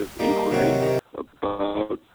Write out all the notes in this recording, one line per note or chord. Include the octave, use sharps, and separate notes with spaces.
G3 A#3 D#4
C3 D#3 F#3 C4 F#4
C3 D#3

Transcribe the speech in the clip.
of inquiry about